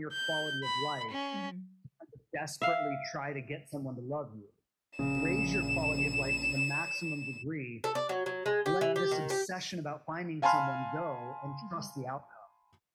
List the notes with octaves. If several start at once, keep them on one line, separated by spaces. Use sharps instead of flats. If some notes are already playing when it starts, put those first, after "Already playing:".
G6
B5
C#4
E5 F5
A#1 C#3 E7
A4
D5
F#3
F#3
G#3
G4
E3
G4
D#3
G4
F5 G#5 A5 B5 C6 F6